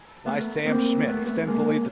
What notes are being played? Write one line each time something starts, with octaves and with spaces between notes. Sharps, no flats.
A3 B3
A#3 C4
A3 B3
A3 B3
G#3 A#3